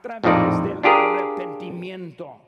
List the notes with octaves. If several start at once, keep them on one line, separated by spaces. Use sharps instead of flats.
A#1 F2 A2 F3 D#4 D5
D4 F4 G4 G#4 A#4